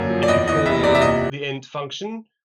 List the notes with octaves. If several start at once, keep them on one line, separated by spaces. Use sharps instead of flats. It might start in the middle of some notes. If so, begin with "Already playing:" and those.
Already playing: F#2 D3 A#3
F3
D5
E2 D#5
E3 D#5
F#1 E5
C3 D5
E5
A#2 D#5